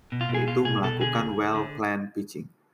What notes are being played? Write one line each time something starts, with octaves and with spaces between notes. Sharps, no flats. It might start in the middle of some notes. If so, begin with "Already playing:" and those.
B2
F4
B2
G#4
B2 F4
C2 G#4
B2 A4
D3 G#4
D2
D2
D3